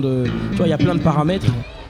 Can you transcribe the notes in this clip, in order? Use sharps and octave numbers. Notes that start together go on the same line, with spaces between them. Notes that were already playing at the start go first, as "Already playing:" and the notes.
A1 A#2
A#1 G3
C2 F3 C#4 D4
D#3 E3
D2
G2 A#2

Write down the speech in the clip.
de, tu vois, il y a plein de paramètres.